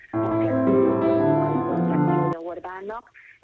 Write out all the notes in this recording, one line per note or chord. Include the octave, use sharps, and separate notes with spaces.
A2
E4
C4
G3
A2
E4
D3
F4
B3
F3
D3
F4